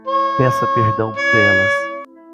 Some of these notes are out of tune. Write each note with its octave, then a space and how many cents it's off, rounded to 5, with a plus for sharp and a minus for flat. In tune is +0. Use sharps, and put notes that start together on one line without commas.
C#5 -25
C#5 +30